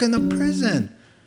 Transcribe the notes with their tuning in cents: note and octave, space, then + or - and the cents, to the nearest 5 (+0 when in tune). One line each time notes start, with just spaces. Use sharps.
F#3 +15 C#4 +45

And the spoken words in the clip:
in the prison.